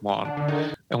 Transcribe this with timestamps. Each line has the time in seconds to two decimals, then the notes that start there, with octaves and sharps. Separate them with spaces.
0.24 D3 D4
0.37 D3 D4
0.48 D#3 D#4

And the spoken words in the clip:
one, and